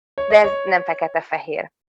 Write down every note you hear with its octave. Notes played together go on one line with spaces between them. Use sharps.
C#5
D#5
C#5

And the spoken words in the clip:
De ez nem fekete-fehér.